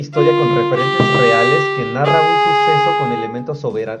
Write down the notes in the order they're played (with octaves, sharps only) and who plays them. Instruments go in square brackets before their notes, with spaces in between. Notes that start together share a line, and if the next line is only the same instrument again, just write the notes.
[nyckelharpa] F4
G4
G#4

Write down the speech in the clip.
historia con referentes reales que narra un suceso con elementos